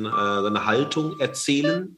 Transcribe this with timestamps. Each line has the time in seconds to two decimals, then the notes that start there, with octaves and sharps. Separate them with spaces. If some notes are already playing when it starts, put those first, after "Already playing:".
0.12 D6
1.64 D5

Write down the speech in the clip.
mhm. äh, seine Haltung erzählen